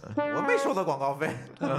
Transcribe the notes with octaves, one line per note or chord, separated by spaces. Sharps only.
D4
C#4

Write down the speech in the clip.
我没收他广告费。